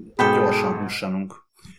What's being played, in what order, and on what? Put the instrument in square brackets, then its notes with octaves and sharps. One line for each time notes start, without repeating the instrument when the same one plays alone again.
[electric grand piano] G#2 B2 [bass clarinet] G#4 [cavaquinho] A4 G5 B5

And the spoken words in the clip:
gyorsan hússanunk